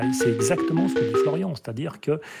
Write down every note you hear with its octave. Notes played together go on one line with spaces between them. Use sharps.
C4
A#4
G4
E4
C4
A#4
G4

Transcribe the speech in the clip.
Et c'est exactement ce que dit Florian, c'est-à-dire que